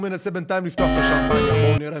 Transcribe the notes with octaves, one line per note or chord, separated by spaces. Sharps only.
G1 C4 D#5
C#3
E1 F3 A3 B3 A4
A2 D#3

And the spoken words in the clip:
מנסה בינתיים לפתוח את השמפניה, בואו נראה,